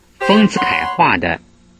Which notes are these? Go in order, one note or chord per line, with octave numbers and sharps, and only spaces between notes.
G4 C5
C#5 F#5 B5 C6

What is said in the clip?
丰子恺画的